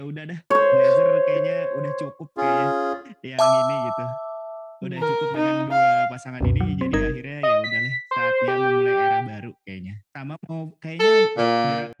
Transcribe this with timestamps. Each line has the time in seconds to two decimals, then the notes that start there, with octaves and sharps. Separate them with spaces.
0.50 C5 C#5
2.37 C#4 F4 G#4
3.39 E5 A5 D6 E6
4.98 A#4
5.36 D#4
5.72 F5
6.41 C#2 F#2 B2
6.60 F#3
6.81 C4
6.93 G1 D#4 A#4 G#6
7.43 D#5
7.64 B6
8.11 C5
8.48 G4
10.99 A4
11.37 A#2